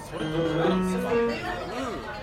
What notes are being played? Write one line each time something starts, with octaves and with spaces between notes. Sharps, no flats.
D#3
E3
D#3
E3
F#3
B3
A#3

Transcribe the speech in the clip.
それどうなんですか？っていう、